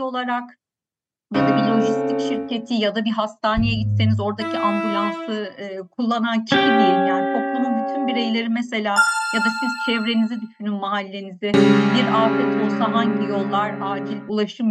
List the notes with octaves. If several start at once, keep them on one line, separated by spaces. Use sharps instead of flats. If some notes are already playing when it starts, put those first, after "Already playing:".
C#3 C4 D#4
C#4 A4
G#2
E4
C#4 G4 G5
A5 F6
C#3 G3 G#3 C#4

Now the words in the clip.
olarak ya da bir lojistik şirketi ya da bir hastaneye gitseniz oradaki ambulansı e, kullanan kişi diyelim yani toplumun bütün bireyleri mesela ya da siz çevrenizi düşünün mahallenizi bir afet olsa hangi yollar acil ulaşım